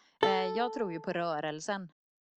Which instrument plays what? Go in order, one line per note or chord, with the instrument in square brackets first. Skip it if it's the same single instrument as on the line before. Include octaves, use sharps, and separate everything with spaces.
[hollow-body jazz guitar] A4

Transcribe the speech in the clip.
Eh, jag tror ju på rörelsen.